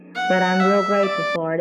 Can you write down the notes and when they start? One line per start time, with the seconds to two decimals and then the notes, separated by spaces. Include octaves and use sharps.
0.15 F#5
0.60 E5
1.03 D5